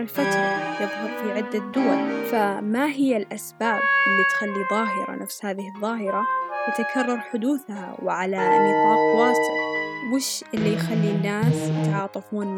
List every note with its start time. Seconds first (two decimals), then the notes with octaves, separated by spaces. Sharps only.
0.15 E3 G3 G5 G#6
0.56 D#4 D5 G#5
1.07 B3
1.74 A3 B3 C#4 E4 G4 D5
2.04 D#4 A#4
3.63 C#5
4.48 C5
6.07 C5
6.50 D5 G#5
8.38 D#3 A#4 A5 B5
10.57 E3
11.42 D#3